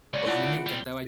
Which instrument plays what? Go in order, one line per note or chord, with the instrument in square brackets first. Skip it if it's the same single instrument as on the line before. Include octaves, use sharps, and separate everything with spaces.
[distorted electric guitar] C#2 F#4 [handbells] C#5 D5
[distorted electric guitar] A3 D4 [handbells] E4 F4 F#5
[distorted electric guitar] G3 C4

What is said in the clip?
a mí me encantaba